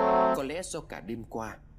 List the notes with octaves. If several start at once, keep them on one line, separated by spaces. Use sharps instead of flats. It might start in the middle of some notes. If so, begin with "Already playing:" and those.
Already playing: F#3 A3 C4